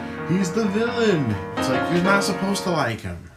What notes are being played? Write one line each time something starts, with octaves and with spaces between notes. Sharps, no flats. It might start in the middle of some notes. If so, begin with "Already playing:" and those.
Already playing: F2 D#3 A#3 C#4
D#3
D#3
G2
G2
D#3
G2
F2 C4 D#4
C#4 F4
F2
D#3 A#4 C#5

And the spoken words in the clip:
he's the villain. It's like you're not supposed to like him.